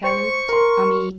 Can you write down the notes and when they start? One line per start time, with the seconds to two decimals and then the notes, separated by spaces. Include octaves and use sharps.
0.04 C5 C#6 C#7
0.49 A#4 C6